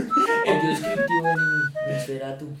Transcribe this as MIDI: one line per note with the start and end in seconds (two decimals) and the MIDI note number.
0.11 0.25 88
0.27 0.43 70
0.46 0.76 81
0.83 0.94 76
0.96 1.08 73
1.09 1.19 82
1.24 1.34 80
1.37 1.67 90
1.75 2.03 75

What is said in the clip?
Audio descriptivo enemy, tú.